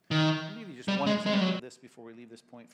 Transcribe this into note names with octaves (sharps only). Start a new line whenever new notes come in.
D#3
G3
G#3
G#3
G3
F#3